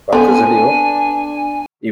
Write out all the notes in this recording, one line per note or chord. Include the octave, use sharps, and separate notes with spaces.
D3 B3 C4 D4 G#5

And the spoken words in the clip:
partes del libro. Y